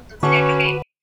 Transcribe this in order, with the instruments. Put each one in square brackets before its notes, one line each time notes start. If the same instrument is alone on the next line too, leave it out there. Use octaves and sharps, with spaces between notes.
[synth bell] D3 [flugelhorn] C#4 [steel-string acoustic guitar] F#4 [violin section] B4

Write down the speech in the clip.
Entonces ya creo que,